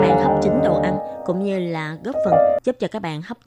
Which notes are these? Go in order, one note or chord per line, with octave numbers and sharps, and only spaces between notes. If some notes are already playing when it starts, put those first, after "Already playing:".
Already playing: D#2 D3 G3 A#5
F5 G#5
G#5
D#5 G5
D#5
D#5
D5
D#5
D#5
D5 F5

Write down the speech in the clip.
bạn hấp chín đồ ăn cũng như là góp phần giúp cho các bạn hấp